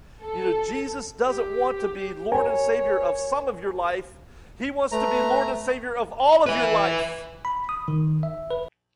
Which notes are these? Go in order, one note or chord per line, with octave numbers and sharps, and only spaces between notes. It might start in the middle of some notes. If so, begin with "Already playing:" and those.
A4
G4
A#4 C#5 G#5
A3 B4 A#5
B4 E5
B5
D#6
D#3
E5
B4